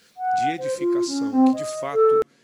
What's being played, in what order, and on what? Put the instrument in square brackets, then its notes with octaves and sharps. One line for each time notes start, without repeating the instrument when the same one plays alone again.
[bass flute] F#5
C5
F4
C#4
C4
D#5
A4